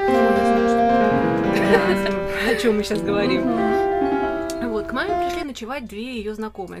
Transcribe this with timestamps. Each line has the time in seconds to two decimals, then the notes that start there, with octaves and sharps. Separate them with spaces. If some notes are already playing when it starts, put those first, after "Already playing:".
Already playing: G4
0.08 C4
0.14 A#3
0.36 A#3
0.57 A#3
0.78 A#3
0.89 C4
1.00 G#3
1.11 C#3
1.22 E3
1.44 G3
1.65 G3
1.86 G3
2.94 E3
3.08 C#3
3.22 C4
3.37 E4
3.47 F4
3.58 G4
3.70 G4
3.91 F4
4.01 C#4
4.12 C#4
4.23 E4
5.08 F4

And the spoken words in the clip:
О, я знаю, что это такое. Да, ну, о чем мы сейчас говорим. Вот, к маме пришли ночевать две ее знакомые.